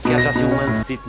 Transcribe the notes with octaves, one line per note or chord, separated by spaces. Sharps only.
B2
A#6
B2
C#4
A2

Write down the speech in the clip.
que haja assim um lancezito